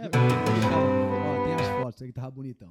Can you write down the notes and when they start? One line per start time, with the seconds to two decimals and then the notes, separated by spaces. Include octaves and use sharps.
0.13 B2 D3 B3
0.30 F#2
0.46 A2
0.62 G2 C4
1.11 B3
1.58 G2